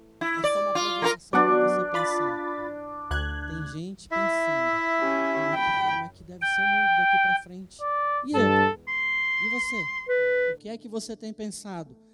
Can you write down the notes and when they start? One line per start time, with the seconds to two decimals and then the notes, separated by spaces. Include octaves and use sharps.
0.21 E4
0.44 D5
0.75 F4
1.02 A#3 F4 A#4
1.33 F#3 B3 D4 F#4 D5
1.94 F4 B5 A6
3.11 D2 F#6 G#6
4.11 E4 E5
4.99 C#4 G4
5.54 G5 B5
6.42 G5
7.81 D5
8.35 G2 A4 A5
8.88 C6
10.09 B4